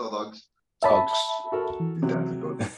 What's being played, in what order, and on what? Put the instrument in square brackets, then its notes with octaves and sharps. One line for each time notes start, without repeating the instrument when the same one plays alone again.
[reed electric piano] E5 A5 B5
[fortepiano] F#4 A4 A#4
[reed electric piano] E3
[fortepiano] C3 F#3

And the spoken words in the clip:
Cats or dogs? Dogs. It's definitely good.